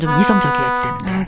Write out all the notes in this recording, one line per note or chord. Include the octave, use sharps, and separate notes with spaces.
B3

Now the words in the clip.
좀 이성적이어야지 되는데. 아,